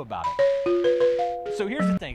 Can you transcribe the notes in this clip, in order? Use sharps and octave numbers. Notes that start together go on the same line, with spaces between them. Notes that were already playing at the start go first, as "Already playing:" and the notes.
B5
C#5
F4
B4
B4
F5
G#4
F#3